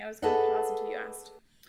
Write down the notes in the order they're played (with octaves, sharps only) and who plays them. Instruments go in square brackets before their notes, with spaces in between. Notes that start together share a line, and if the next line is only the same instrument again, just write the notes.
[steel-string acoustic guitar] G#4 A4 B4 D5 D#5 F#5